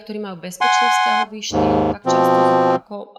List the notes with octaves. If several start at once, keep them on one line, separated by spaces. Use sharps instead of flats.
F#5 G#5 C6
D#2 G#2
B2 F3 C4